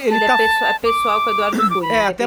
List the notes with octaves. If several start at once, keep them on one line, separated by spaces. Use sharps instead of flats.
A5
D6
E6
D6
B5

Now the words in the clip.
ele, ele dele tá é, pesso- é pessoal com o Eduardo Cunha. É, até